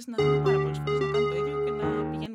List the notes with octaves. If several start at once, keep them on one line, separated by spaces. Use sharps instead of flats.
D2 D3 G#4
G4
G#4
G4
G#4
D#2 D#3